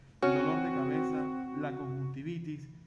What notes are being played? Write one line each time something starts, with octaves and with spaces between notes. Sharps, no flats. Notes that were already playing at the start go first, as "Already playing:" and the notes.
C4 C#4 F#4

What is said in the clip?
el dolor de cabeza, la conjuntivitis,